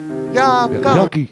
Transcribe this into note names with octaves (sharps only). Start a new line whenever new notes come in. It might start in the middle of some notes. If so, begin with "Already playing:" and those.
Already playing: D#3
C3
C3
B2
C3
F#3
E3